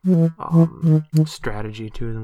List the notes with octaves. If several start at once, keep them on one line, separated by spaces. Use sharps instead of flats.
F#3
E3
E3
E3
D#3
D#3